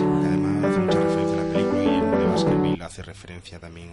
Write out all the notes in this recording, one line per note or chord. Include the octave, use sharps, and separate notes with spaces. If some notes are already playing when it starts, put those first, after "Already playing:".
Already playing: D3 F#3
G3
F#3
E3 G3
G3 B3
B3 D4
A3 C#4
A3 C#4
G3 B3
F#3 A3
E3 G3
D3 F#3